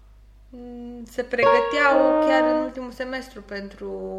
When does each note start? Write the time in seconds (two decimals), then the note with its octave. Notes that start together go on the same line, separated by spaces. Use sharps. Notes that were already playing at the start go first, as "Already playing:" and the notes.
1.43 A#4 C#5
1.92 D#4